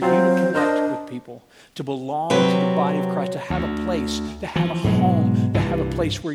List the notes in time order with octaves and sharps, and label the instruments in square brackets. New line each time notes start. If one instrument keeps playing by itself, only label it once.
[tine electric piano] F#3 C4 F4 [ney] C5
[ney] D4 [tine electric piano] A#4 C5 D#5
[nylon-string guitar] C3 F#3 B4
[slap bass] D2
E3 F3
G#2 B2 F#3 G#3
C2 G2 A#2 E3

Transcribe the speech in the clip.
you to connect with people, to belong to the body of Christ, to have a place, to have a home, to have a place where